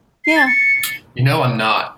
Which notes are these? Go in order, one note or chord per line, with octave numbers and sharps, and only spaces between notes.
C7
A6
C#7